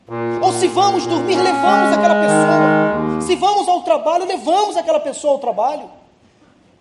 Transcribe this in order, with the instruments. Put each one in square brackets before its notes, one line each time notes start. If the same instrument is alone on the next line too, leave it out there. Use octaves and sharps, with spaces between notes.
[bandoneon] A#2
A#2
A#2
A#2
C#4
G#3
G#3
D#3
G#3
D#2